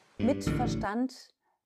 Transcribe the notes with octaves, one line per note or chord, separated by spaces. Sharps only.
G2
A1 D3